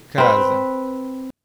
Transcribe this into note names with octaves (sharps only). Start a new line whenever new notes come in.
C4 B4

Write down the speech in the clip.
casa.